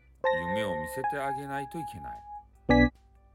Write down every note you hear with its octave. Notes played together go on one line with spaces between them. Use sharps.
C5 A5 A#6
G#5
B1 B3 D4 D5 G#5 B6